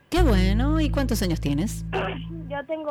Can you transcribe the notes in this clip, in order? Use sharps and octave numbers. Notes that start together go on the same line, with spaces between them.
A1 E3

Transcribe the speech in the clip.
Qué bueno. ¿Y cuántos años tienes? yo tengo